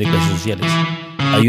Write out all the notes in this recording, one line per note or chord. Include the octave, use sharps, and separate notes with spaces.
E3
E3
C#3